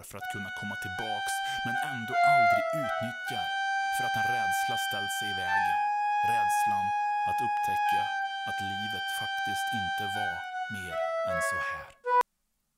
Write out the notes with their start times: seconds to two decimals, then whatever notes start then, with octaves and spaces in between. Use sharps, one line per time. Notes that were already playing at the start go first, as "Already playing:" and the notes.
0.21 F#5
0.97 G5
1.74 F#5
2.12 F5
2.50 E5
2.83 G5
2.88 F#5
3.27 G5
5.48 A5
5.55 G#5
7.85 G5
8.23 G5
10.14 F#5
10.53 F#5
10.91 E5
11.29 C#5
12.06 B4